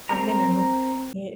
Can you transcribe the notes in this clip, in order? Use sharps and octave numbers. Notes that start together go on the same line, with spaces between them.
C4 A#4 A#5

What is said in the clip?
pandemia, ¿no? Eh,